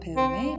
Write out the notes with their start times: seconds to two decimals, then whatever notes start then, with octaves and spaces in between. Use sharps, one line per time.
0.17 C4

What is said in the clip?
배움에